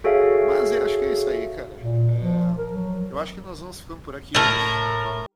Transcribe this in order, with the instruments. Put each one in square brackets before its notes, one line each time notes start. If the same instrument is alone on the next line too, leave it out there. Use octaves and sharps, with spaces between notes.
[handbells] F#4 G#4 A4 C#5 E5 F5
[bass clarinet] A#2
F3
A#4
F#3
[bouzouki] A2 A#4